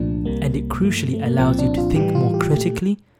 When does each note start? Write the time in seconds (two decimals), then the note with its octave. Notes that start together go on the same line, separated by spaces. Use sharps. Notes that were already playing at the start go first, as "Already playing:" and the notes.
Already playing: C2 A#2 F3 A3 D4
0.25 C2 C3 G3 A#3
0.82 G2 F3 A3
1.13 A3
1.26 A#3
1.39 C2 A#2 F3 C4
1.58 D4
1.77 F4
1.96 A2 E3 G3 G4
2.15 F4
2.34 G4
2.54 A#2 A3 G4